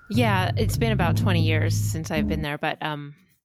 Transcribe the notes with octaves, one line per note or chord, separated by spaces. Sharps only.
G2 A#2 D3
G1
C2
D#1 G#2 E3 A#3
D1 G#3 D4